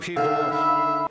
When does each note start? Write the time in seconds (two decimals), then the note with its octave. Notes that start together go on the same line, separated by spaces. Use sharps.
0.16 D3 D#3 E5 F5
0.52 E5 B5